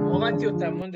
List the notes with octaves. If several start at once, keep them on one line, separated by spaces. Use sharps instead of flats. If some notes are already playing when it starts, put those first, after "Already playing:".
Already playing: D3 F3 G#3
D3
D3
F3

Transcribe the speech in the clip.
הורדתי אותם, on